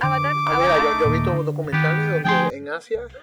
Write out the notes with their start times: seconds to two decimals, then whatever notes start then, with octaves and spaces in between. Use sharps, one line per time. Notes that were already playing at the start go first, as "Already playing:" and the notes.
0.03 D3 D6
0.67 A3 D#4
1.05 D#2 A#2
1.32 D3
1.73 D#3 B3 G4
2.24 D2 F3 G#4 G5 C6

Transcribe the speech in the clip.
Avatar. Ah, mira, Avatar yo, yo he visto documentales donde en Asia